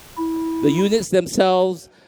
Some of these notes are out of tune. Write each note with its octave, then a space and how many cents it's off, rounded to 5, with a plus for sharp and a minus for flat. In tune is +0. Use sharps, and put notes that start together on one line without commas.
E4 -15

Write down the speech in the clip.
The units themselves